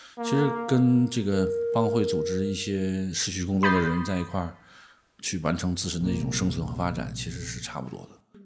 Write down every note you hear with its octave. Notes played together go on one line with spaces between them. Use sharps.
A#3
A#4
B5 D#6 G6 A6 C7
A#1 C3 G3 A#3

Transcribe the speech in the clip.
其实跟这个帮会组织一些失去工作的人在一块儿去完成自身的一种生存和发展，其实是差不多的。